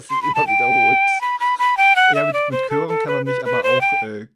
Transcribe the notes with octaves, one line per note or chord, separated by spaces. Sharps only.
C6
B5
A5
G5
B5
B5
B5
G5
F#5
E5
D5
C5
A4
A4
B4
B4
B4
C5
G5